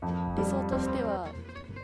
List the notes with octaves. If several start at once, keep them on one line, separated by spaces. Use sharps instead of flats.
F2
G3
C4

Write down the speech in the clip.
理想としては